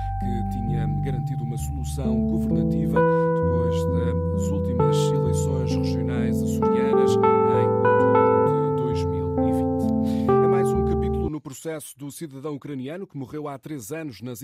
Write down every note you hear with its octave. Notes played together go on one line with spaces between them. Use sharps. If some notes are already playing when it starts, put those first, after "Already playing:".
Already playing: G1 G2 G5
G3
D3
C3
D2
A3
E3
E3 B4
F2
F2
G3
D3 A4
F2
C4
A3
G3 A4
G4
A2
A4
A2 B4
B4
C4
A4
D3
F2
C4
A3
C3 G4
D2